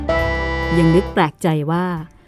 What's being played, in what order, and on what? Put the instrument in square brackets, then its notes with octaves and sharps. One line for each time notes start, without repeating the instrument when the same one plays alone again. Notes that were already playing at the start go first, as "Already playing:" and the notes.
[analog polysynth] C2 [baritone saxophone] E3 [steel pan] E5 [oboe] B5